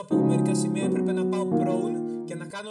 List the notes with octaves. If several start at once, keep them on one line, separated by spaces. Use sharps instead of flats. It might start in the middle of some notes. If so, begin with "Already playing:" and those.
C#3 F3 G#3 D#4 F#4
F#3 B3 F#4
D#3 A#3 F4